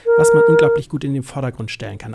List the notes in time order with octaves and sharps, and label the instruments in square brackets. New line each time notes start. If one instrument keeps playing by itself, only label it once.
[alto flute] A#4